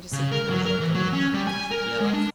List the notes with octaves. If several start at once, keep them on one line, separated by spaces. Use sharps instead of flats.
C#3
A#4
F#3
A#4
E3
F#3
C#4
G3
G#5
A#4
G#3
D4